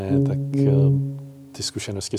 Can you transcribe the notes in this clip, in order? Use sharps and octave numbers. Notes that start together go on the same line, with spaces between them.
C#3
C#3